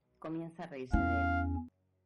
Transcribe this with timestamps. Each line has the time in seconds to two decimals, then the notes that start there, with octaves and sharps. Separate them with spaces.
0.93 E2 C#4 E4 F5